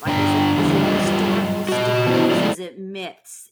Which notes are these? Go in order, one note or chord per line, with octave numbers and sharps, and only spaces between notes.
G2 D3 D4 G5 A#5
E2 D3 E3 G3 A3
F#2 G3 F4 D#5
F#4 D#5
E3 B3 D4 E4 C5
F3 G#3 A3 F4 D5